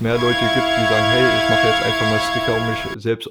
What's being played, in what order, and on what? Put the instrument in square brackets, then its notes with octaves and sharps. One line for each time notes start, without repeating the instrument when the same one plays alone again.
[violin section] E4 F5 C#6 G#6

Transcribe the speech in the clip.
mehr Leute gibt, die sagen, hey, ich mache jetzt einfach mal Sticker, um mich selbst